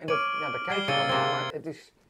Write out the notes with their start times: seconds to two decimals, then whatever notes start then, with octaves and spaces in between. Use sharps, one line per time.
0.08 C#5 D6 F6 D7 D#7 F#7
0.70 G3 G#6 C7 G7
0.88 C#3 A#3 F5 E6 A6 C#7 D#7 G7
1.09 C3 A#3 C4 G#6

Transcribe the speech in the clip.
En dat, ja, daar kijk je dan naar. Maar het is